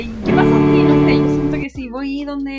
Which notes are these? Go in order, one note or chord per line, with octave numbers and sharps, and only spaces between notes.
F#2 A2 D3